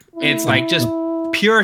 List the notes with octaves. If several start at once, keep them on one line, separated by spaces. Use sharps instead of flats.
E4